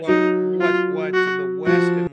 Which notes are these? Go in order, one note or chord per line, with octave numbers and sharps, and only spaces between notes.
F#3 D#4
F4
F#4
F3 F#4